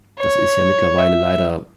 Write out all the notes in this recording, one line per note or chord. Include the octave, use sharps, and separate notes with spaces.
C#5
E5